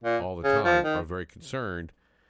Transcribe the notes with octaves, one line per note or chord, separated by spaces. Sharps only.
A#2
C#3
F3
D#3